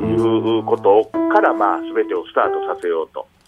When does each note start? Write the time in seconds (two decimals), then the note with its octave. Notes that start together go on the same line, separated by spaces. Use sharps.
0.02 A2
1.14 E4
2.43 G4